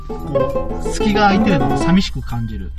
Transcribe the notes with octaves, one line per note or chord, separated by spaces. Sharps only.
E2 A4
E3
C#5
C#3 C5
E2 C5
E2 A4
E3 A4
C#3 A4
E2 G#4
F#2 F#4
A3
C4
E3 C#4
C#3 F#4
F#4
E4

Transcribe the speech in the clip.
こう、隙が空いてるのが寂しく感じる。